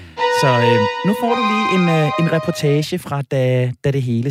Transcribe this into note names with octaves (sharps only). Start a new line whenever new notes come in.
B4 A#5
G5 C6 D#6
D#5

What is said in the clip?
Så øh, nu får du lige en, øh, en reportage fra, da, da det hele